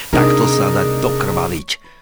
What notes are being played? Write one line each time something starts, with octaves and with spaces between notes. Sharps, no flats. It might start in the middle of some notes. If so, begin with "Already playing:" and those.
C3 D4 D#4 G#4 A#4 D#6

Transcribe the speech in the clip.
takto sa dať dokrvaviť.